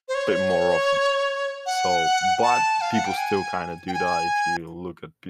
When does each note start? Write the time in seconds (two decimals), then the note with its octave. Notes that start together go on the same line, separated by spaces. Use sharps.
0.08 C5
0.15 C#5
1.66 F#5
2.42 A5
2.81 F5
2.93 F#5
3.06 G5
3.17 G#5
3.88 G5
3.94 G#5